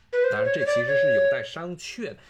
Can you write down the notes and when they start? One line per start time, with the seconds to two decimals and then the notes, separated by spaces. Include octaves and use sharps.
0.13 B4
0.24 C5
0.45 C#5
0.60 C#5
0.66 D5
0.87 C#5